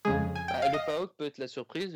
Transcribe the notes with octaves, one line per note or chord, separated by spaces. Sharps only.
F2 C#3 G#3 G#4
G#5
G5
F5
D#5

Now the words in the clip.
Bah, le PAOK peut être la surprise.